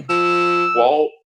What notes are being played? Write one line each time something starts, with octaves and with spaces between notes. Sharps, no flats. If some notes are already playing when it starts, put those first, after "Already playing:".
F3 E6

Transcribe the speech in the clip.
Um, Walt,